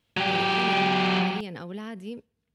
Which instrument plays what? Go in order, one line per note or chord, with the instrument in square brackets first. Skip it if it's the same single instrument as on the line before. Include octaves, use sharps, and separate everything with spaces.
[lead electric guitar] F#3 G4